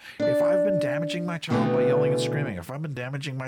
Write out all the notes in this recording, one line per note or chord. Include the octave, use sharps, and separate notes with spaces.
D4 D5
B2 D3 E3 A3 B3 C4